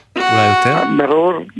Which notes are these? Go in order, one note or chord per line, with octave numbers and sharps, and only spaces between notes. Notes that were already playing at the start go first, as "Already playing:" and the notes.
F#4 F#5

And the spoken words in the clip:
אולי יותר? ברור,